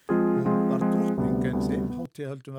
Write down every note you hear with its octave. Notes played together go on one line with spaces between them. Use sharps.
F3 G#3 C4 F4 G#4
F3 G#3 C4 F4 G#4
F3 G#3 C4 F4 G#4
D2 C3 G3 B3
D2 C3 G3 B3
B3